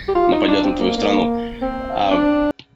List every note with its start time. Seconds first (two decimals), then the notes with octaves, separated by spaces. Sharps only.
0.09 G4
0.15 F4
0.32 D#4
0.48 D4
0.64 C4
0.80 A#3
0.97 A#3
1.62 C4
2.11 D4